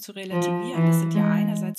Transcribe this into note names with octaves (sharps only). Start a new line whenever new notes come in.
F3
E3
G#3